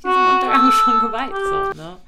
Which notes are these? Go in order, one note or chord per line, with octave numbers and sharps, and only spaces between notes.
F#4
A4
G4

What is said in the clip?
diesem Untergang schon geweiht. So, ne?